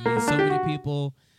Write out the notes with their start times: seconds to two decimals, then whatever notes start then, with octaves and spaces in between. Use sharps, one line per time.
0.06 A#3
0.17 A#3
0.28 D4
0.39 G4
0.50 F#4